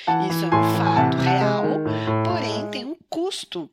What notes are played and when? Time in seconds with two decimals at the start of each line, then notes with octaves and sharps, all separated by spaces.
0.07 E3 F#5 A5
0.30 E3
0.52 A2 G#5 C6
0.74 E3
0.86 G#5
0.96 C3 F#5 A5
1.19 C3
1.26 F#5 A5
1.41 G#3
1.63 D#3
1.85 A2
2.07 A2
2.29 A2
2.52 G#3